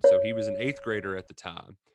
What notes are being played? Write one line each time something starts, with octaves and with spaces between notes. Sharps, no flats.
C#5